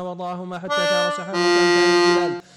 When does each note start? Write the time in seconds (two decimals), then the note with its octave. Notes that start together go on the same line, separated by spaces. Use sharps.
0.70 D4
1.33 F3